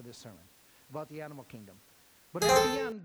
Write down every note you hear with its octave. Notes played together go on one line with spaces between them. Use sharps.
G#4
C4
A4